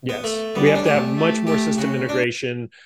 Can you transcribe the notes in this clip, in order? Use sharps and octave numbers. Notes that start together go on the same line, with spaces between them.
B3
A3
G3 B3
C#4
D4
A3 G4
A3
A3 G4
C#3 F#4
D4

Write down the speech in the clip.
Yes. We have to have much more system integration.